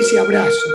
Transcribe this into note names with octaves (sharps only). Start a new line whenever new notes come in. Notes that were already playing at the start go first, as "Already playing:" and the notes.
Already playing: A#4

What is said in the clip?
ese abrazo